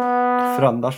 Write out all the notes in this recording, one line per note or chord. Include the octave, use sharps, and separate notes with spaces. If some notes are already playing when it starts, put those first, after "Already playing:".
Already playing: B3